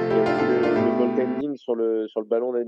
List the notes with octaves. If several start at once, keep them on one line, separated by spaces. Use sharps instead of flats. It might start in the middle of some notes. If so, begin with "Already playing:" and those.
Already playing: C3 F3 A3 F4 A4
E4 G4
D4 F4
F4 A4
D4 F4
B2 A3 E4 G4